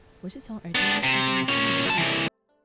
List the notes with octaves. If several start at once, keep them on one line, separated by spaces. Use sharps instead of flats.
B3 D4
C3
A#2 C#4
F#2 A5
C2 E3